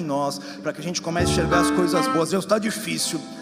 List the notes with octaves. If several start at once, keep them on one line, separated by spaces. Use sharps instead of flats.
D2
A3 D4 D#6 G6
C4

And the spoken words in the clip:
em nós, para que a gente comece a enxergar as coisas boas. Deus está difícil.